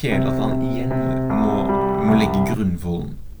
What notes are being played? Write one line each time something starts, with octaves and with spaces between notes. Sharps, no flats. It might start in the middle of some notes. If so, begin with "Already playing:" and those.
C3
C3
C3
C2
G3
C2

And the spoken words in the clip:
kjedelig at han igjen må, må, må, legge grunnvollen.